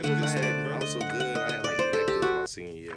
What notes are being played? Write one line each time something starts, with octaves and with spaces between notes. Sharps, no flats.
D3 A3 F#5
F#5
C5
D5
D#5
F#5
F#5
D#5
D#5
D5
C5
A4
G4
F#4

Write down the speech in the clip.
was I had, student, bro. I was so good. I had like electives my senior year.